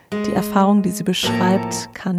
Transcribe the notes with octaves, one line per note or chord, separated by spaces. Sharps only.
G#3
A2 F3 A#3 A4 A5 A#5